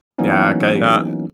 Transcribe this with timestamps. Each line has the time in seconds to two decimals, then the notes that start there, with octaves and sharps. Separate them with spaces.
0.18 E3 F#3 A#3 B3 C#4 D#4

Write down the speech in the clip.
Ja, kijk, Ja. eh,